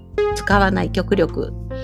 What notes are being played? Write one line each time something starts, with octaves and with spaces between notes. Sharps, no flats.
G#4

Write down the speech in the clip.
使わない極力、